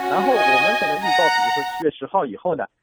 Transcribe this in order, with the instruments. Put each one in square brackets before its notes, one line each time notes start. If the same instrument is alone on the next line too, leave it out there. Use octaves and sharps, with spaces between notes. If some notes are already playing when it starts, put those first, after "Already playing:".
Already playing: [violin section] C#4 F#4
D#5 G#5
F#5 A#5